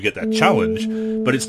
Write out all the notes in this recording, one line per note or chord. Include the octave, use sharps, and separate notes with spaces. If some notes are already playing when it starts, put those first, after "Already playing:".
A3
A3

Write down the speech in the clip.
get that challenge. But it's